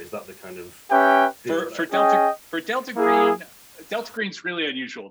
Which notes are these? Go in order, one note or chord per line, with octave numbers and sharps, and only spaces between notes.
C#4 G4 B4 E5 G5
C#4 G#4 D#5 G5
A#3 E4 G#4